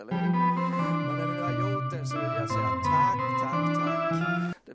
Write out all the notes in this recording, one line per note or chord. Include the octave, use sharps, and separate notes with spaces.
F3 G3
B3
C4
C4
E3 D4
C3
B2
C3
C3
D4
B2 E4
A2
A2 C4
F2
D3 B3
B2
A2
B2 C4
E3 D4
D4
E4
E3
F3 F4